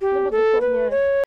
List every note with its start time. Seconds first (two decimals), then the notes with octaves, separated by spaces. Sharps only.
0.01 G4
0.32 A4
0.61 B4
0.91 C#5